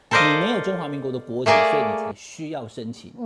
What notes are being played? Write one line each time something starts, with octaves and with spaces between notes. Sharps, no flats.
A4 A#4 C5 D5 D#5 F5
A3 A#3 G#4 A#4 D5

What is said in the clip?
你没有中华民国的国籍，所以你才需要申请。